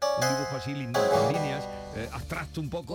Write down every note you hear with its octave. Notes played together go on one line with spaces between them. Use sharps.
C#4 D5
C5 D#5 E5 F#5 G#5 C6
F#3 G#3 C4 C#4 E4
C#3 E3 F#3 G3 A#3
B2 G3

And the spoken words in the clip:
un dibujo así con líneas eh, abstracto un poco.